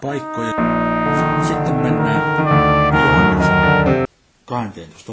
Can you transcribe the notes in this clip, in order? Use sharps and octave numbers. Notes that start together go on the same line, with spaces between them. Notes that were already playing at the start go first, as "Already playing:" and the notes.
D#4
A#1 A#2
D3
D#3
D3
D#3
D3
D#3
D3
D#3
D3 A#4
D#3
D3
D#3
D2 D3 D5
D#2 D#3 A#4
F#2 F#3
D#3 D#4 A#4
D3 D4
C3 C4